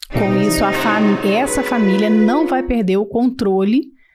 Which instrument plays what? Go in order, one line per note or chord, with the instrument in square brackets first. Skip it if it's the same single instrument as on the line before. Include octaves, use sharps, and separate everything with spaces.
[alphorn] C3 [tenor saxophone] G3 [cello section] D#4
[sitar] G#2 G#3 C4 [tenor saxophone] F#3
[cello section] B4
[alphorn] F4
[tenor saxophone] F#3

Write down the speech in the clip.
Com Beleza? isso, fam essa família não vai perder o controle